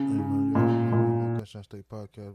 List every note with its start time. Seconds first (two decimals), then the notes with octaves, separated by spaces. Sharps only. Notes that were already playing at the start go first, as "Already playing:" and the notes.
Already playing: C#3
0.18 C#3
0.55 A#2
0.92 A#2